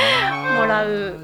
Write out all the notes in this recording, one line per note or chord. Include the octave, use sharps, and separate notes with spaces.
E6
G5
C#6
C5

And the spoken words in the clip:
もらう。